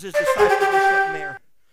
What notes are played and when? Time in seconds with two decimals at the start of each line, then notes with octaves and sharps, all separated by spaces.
0.14 D5
0.26 C5
0.38 G#4
0.49 G4
0.60 G4
0.72 G4